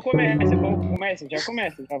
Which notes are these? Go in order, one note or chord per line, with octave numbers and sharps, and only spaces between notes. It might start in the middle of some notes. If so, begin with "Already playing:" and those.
D3 D#3
F#2 F#3
F3
F#2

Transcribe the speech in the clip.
começa, co- começa, já começa.